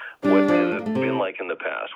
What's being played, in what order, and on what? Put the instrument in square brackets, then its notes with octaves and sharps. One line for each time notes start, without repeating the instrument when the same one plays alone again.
[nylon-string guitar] G3 [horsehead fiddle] D4
[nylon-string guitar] F3
A3
A#3
A3
C3